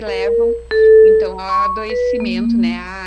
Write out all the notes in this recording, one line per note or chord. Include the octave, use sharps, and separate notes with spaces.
A#4
A4
C#6
B4
A#3